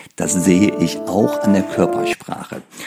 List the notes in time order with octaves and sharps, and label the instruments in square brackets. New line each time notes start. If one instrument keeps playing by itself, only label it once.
[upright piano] A3 [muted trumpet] D4
[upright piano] A3
A3
E4
[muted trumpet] D4 [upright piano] D5
[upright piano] E4
[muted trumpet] F4 [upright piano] D5
[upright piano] A3